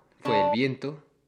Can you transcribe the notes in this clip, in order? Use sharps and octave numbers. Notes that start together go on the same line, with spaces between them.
C#3 D4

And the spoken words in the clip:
fue el viento,